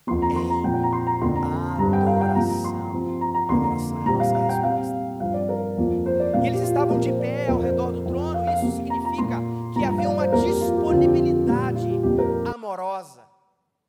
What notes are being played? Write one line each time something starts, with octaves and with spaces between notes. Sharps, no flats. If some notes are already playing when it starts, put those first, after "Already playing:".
F2 F3 A#3 C6
A#5
C6
A#5
A#2 F3 C4 G5
G5
A#5
C6
A#5
F2 D3 A#3 C6
A#5
G2 G3 C4 A#5
G5
F5
G5
C3 F3 A#3 A#5
A#5
C6
C3 F3 C4
A#5
A#5
F2 D3 A#3 C6
A#5
A#2 G3 C4 A#5
F5
F5
G5
C3 G3 C4 F5
G2 F3 C4 F5
D5
A#4
F2 F3 A#3
C5
D5
A#2 A#3 F5
G4
F4
G4
A#2 F3 C4 A#4
C5
D5
C5
F2 F3 A#3 A#4
C5
F2 F3 C4
F5
F5
C3 A#3
A#5
A#5
A#2 A#3 C6
G2 F3 A#3 A#5
A#5
F5
D5
C5
F2 F3 A#3 A#4
G4
F4
G4
F2 D3 F3 C4 F4
G4
F4
G4
A#2 G3 A#3
F4
G4
F2 F3 A#3 G4
A#4